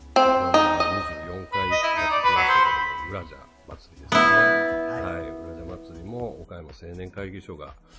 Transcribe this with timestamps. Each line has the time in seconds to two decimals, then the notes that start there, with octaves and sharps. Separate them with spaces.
0.16 C4
0.54 D#4
0.80 D#5
1.53 B4
1.71 D#5
1.83 E4
1.96 D#4
2.11 D5
2.24 B4
2.36 F#3
2.49 C5
2.65 B5
4.12 B3 E4